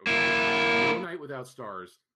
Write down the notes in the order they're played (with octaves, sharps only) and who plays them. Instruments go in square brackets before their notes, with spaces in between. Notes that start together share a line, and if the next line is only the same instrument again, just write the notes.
[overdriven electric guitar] A#3 E4